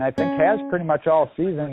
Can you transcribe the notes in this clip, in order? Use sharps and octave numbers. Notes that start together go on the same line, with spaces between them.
C#4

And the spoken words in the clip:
I think has pretty much all season.